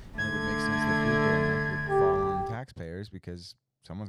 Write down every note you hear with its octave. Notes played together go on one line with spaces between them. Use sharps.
D3 A3 G#6
G4